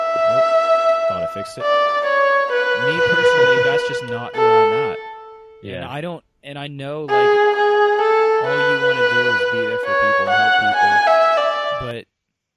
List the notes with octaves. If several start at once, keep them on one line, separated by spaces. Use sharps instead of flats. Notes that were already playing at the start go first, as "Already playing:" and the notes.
Already playing: E5
D5
C#5
B4
A4
G#4
G#4
A4
B4
C#5
F#5
G#5
E5
D5